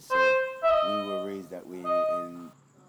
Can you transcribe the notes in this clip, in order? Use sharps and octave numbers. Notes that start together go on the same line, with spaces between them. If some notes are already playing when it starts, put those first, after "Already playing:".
C5
E5
D#5
D#5